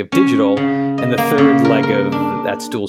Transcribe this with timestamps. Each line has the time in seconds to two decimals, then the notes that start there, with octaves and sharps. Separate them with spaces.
0.12 C#4
0.57 C#3
0.98 D#5
1.18 A#3
1.38 C#3
1.65 A#4
1.83 A#4
2.12 D4